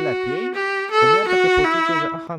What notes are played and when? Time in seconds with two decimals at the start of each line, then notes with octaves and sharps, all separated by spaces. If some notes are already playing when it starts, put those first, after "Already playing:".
Already playing: F#4
0.54 G4
0.91 A4
1.28 F#4
1.64 E4